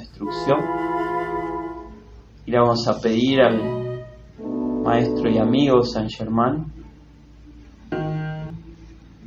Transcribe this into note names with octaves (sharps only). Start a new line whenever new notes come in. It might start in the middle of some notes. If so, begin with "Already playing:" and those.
E3 E4 F4 G#4 B5
F#3 B3 B5
A3 D#5
B2
B2 A3 B3 D4 D#4 A4
D#3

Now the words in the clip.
instrucción. Y vamos a pedir al maestro y amigo San Germán.